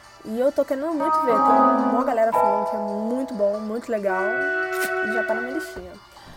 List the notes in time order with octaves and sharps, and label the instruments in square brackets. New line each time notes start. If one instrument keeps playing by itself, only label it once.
[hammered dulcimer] D#4
C4 C#4 G4 G#4
B3 C4 E4
[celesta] B4 D#5 E5 G#5 A5 B5
[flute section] F#4 E5